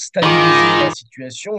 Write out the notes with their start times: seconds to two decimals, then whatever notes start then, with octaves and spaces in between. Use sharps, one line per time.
0.23 D#3 D#4 F4 G#4 B5 D6